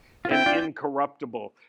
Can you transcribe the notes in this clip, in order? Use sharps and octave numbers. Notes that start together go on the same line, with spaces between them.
F4
C4 E4 G5
D4 F4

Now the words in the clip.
And incorruptible.